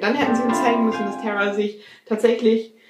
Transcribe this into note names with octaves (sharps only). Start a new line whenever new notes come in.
C4 D4 G4 A4
E4 F4 D5 E5
F5 G5 G#5